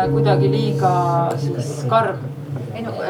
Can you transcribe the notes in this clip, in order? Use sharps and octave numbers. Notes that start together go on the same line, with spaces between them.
C#3 D#4 A#4